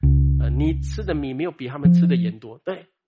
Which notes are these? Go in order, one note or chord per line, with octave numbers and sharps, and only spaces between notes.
C#2
F3